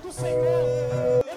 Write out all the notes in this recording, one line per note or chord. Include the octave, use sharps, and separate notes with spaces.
B2
B2